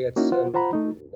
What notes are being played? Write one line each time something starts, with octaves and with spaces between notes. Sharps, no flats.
A#3 C#4 D#4 E4 F#4
F4 C5 F#5
F4 C5 F#5 A#5 B5
A3 D#4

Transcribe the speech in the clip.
jetzt einen,